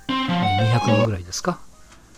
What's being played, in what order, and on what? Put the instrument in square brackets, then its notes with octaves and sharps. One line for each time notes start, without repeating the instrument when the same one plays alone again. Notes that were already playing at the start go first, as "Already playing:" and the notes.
[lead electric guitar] C4
F3
F#5
C5
G#5
C#5